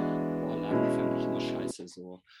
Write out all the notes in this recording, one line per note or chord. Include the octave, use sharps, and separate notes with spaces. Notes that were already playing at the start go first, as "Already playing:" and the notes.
Already playing: E3 G#3 B3 D4 F#4
B2 G#3 C#4 E4